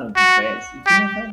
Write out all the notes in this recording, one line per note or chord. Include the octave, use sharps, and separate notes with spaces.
F#4
G4